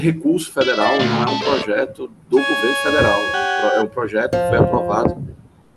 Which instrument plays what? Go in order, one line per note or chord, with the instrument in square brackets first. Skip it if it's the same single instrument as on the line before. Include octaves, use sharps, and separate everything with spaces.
[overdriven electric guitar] E4
[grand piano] D5 D#5 F5
[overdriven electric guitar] D2 [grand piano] A#2
[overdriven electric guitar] G#3 A5
[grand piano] A4 [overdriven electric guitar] C5 D5
[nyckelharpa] C#5 G#5
[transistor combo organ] G4 F#5
[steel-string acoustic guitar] F3